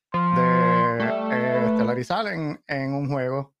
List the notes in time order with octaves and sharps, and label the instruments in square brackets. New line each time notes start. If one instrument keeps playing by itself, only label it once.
[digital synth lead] F3 [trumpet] C6
[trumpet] G3 [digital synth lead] A3
[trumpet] B4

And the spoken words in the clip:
de eh, estelarizar en, en un juego.